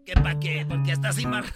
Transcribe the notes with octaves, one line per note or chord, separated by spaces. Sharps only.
D3
C#3
B2